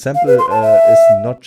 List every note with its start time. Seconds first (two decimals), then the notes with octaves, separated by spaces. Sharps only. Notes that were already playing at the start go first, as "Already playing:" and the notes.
0.15 F5
0.27 B4
0.39 C6
0.50 A5
0.62 E5